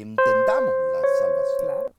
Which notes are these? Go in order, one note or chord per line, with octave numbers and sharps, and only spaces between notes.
C5
C#5